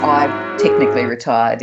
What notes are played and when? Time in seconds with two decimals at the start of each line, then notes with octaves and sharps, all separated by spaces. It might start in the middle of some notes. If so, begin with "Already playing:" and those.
Already playing: G#2 F#3 C4 E4
0.58 G#4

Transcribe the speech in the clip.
I technically retired